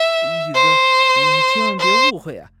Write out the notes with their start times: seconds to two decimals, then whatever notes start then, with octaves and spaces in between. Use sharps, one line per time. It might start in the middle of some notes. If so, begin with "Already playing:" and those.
Already playing: E5
0.54 C5
1.79 C5